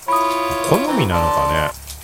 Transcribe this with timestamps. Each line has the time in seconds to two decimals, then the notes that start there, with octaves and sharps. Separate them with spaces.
0.08 E4 F4 C#5 B5 D#6
0.87 E3 C4 A#5
1.13 D5 A5 C6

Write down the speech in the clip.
好みなのかね。